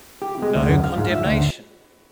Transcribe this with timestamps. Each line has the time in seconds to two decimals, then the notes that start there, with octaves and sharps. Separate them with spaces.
0.22 G4
0.42 G#3
0.55 D2
0.69 F#2
0.84 F5
0.97 G#2
1.11 E5
1.25 D2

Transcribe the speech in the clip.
no condemnation